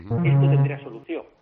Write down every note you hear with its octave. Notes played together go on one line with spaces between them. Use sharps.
A#2
F3
C#3